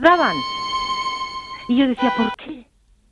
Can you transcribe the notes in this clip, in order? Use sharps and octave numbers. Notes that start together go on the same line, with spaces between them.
C6 C#7
B4 G5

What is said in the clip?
daban. Y yo decía, ¿por qué?